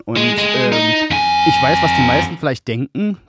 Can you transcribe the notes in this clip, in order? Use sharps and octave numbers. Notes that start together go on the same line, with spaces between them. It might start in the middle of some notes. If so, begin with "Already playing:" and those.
G#3
G#3
D#4
F2 G#5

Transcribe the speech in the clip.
Und ähm, ich weiß, was die meisten vielleicht denken.